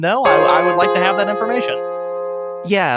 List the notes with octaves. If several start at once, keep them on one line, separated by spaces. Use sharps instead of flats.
F3 G#4 C5 C#5
G#4